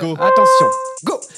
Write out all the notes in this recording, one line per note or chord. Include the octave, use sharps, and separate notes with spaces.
C5